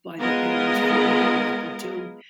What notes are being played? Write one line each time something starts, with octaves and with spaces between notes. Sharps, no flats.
G#3 B3 F4 G#4 A#4 D#5